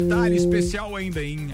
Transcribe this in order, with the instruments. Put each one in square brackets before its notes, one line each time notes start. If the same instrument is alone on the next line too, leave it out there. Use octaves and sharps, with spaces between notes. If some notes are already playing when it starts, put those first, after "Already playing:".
Already playing: [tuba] F3